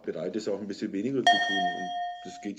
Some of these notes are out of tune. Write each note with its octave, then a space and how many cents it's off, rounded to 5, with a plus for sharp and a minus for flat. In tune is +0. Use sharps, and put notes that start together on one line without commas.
F5 +20